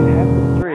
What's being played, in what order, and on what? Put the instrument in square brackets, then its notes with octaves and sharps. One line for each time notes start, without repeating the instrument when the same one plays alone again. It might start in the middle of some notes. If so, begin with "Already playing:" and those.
Already playing: [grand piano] E1 D#2 C#3 E3 A#4